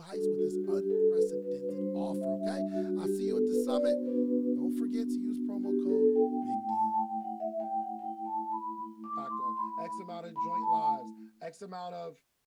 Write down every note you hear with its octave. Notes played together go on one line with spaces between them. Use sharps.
G3 D4 F#4 A4
F#4
G4
G3 D4 F#4 A4
B4
B4
G3 D4 F#4 C5
C5
E5
G3 D4 F#4 E5
F#4
G4
B3 D4 F#4 A4
B4
D5
C5
B3 D4 F#4 B4
B3 D4 F#4
B3 D4 F#4 G4
A4
G5
A3 E4 G5
A5
G5
A3 E4 F#5
E5
G5
F#5
A3 E4 G5
A5
B5
A3 E4
D6
C6
A3 E4 B5
A3 E4 B5
A5